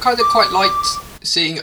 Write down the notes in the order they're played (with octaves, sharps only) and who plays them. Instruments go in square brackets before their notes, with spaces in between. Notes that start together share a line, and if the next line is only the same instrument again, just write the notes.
[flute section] D6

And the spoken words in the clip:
kind of quite liked seeing